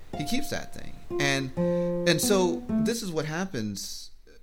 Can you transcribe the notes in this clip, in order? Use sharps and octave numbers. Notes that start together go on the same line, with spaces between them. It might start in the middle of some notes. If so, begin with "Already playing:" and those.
F5
F4
F3
B3
A3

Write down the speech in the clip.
He keeps that thing. And and so this is what happens,